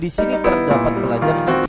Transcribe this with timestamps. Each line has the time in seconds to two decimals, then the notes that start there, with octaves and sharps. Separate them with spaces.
0.18 G3 D#4
0.33 D#4
0.44 B3 E4
0.70 A#2 E4
0.96 G3
1.22 D#3 F4
1.48 C4 F#4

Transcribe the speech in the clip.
di sini terdapat pelajaran nanti